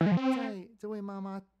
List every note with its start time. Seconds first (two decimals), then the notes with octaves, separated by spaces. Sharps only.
0.01 E3
0.06 G#3
0.12 F3
0.17 C4